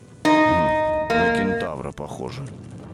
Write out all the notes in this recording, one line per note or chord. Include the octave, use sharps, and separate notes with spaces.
D#4
A#3